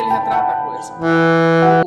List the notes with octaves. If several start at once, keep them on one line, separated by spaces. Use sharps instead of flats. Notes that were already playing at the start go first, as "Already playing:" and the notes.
Already playing: A5 B5
G5
F#5
E3
F#5